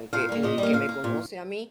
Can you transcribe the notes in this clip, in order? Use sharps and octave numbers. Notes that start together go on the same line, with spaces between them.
A#2 F5
G3 A#3
A#2 D#5
G3
A#3
A#2 F5
A#3
A#2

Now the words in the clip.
El que, el que me conoce a mí